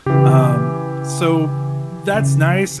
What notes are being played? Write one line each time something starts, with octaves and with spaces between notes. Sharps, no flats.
C#3 E3 G4
C#3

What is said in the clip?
Um, so that's nice.